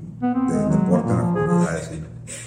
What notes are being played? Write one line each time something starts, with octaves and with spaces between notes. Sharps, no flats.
B3
C4
G#3
F#3
A#3
A#2
F3
G#4
F3